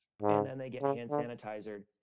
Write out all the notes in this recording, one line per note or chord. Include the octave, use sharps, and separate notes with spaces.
G#2
C#3
D3